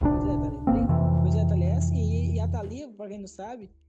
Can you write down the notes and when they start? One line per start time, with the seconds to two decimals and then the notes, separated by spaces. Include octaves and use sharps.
0.01 D1 C2 A#2 D4
0.67 G1 C2 A#3 C4
0.89 F2 C3 E3